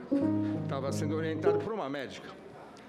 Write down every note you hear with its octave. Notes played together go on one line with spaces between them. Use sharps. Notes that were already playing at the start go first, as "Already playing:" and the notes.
C#4
G#2 D#4
D#3
G#2
D#3
G#4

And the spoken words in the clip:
estava sendo orientado por uma médica.